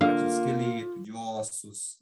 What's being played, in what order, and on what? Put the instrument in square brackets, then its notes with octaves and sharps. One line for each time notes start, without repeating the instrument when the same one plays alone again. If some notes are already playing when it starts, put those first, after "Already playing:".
[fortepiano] D3 [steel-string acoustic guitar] A#3 [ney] F4 [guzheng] F5